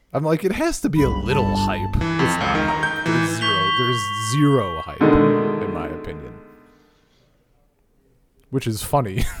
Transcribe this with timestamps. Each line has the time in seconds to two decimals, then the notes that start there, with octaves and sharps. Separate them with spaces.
0.96 F#1 C2 B5
1.31 G1 A5
2.01 E3
2.19 F2
2.41 C#2
2.55 D#3
2.68 A#5
2.83 G6
3.06 E3
3.41 C#6 G6 B6 F7 G7
5.01 B2 D3 D#3 G#3 A3